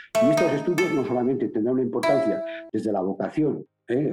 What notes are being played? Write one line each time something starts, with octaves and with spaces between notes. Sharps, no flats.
A3
D#4
A4
E4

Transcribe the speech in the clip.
Y estos estudios no solamente tendrán una importancia desde la vocación ¿eh?